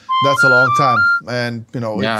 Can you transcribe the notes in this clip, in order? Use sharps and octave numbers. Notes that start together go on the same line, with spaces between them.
C6
F6
D6
F6